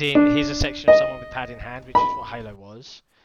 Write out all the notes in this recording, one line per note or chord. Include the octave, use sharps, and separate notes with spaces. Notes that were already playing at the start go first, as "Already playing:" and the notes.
D4
D#5
B5